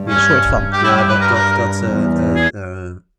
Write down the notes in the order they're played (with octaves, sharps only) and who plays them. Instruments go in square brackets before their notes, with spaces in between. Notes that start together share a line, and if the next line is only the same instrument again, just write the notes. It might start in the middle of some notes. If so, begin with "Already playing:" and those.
Already playing: [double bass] G2
[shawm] C#4
G4
[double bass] G2 [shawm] E4
[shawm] G4
B4
A#4
A#4
[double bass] E2
[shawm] G#4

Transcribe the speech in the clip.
Ja. Een soort van. Ja, dat, dat, dat eh, eh,